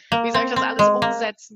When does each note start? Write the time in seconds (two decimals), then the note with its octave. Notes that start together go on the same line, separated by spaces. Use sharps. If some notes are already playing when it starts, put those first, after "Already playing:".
0.12 A#3
0.34 C4
0.56 C4
0.79 G#3
1.02 A#3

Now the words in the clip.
wie soll ich das alles umsetzen?